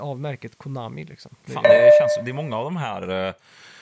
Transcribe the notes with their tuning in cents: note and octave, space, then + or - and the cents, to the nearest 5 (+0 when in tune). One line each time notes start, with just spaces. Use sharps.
D5 +30